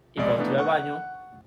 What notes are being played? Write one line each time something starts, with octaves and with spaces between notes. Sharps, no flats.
B1 F2 G#3 D5 D#5
E3 A3 B3 D4 D#4
F#5 C#6